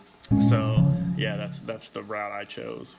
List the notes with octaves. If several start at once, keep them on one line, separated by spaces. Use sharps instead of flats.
A#2 G#3 C#4
C#3 F3